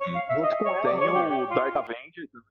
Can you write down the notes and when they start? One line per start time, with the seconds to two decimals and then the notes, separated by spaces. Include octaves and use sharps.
0.01 C#5
0.15 F5
0.29 E5
0.43 D#5
0.65 C#5
0.86 D5
1.01 C#5
1.15 G4
1.30 G4
1.51 F4